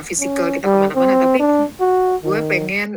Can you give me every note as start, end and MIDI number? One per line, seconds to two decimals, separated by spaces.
0.20 0.57 61
0.64 0.86 55
0.95 1.36 60
1.39 1.64 62
1.80 2.16 66
2.23 2.66 51